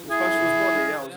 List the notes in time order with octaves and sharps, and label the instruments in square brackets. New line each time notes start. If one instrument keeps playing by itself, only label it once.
[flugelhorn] E4 [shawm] G#4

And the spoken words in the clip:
uz uz body, uz body, jā, jā, uz,